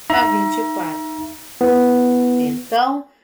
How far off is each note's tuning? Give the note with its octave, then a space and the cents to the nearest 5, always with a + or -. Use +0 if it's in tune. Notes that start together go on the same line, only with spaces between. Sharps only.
D#4 +0 E5 +20 A#5 +30
B3 +0 E4 +0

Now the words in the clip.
a 24. Então,